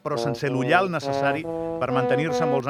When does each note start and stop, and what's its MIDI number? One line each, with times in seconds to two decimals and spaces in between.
0.13 0.33 46
0.45 0.86 47
1.03 1.34 49
1.44 1.80 52
1.90 2.20 59
2.29 2.58 59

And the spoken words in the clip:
però sense l'ullal necessari per mantenir-se molts